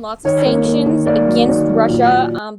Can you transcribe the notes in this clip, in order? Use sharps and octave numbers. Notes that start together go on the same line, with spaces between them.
D#3 C#5
A#3
A#3
D#3
A#3 D5
F#3
D#3 D5
F#3
A#2
A#2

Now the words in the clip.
lots of sanctions against Russia. Um,